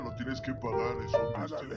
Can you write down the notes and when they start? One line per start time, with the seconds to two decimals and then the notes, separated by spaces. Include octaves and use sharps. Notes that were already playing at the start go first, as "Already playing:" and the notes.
Already playing: E5
0.72 G4 A#4
1.13 A#4 D5